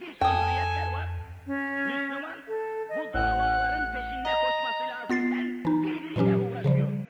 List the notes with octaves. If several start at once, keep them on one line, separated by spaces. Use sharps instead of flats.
F2 A4 G5 G#5 D#6
C#4
A4
D#5
A1 F#5 F#6
D#5 A#5
B3 F4 A6 C7
E3 D#4
A#2 E3 F#3 C#4 G4
C#3 F3 G3